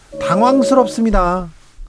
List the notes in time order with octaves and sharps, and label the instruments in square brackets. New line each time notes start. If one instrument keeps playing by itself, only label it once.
[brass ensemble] D2 D#4 C#5